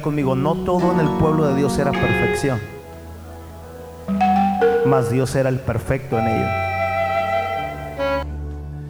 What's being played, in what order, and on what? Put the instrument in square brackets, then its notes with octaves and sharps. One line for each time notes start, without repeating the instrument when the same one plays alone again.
[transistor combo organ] F#3
[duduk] A#3 [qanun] D4 E4 F#4
[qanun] C#6
[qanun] C4 F4 [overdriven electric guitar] G#4
[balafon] G3
F#5
G5
A#4
[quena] E5 [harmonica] G5
[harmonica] C#4 [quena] B5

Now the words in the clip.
conmigo, no todo en el pueblo de Dios era perfección mas Dios era el perfecto en ellos.